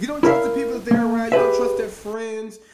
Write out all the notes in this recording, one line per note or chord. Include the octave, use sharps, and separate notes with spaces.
E4 A#4 E5 F5
A#3
G4 G#4 B4 E5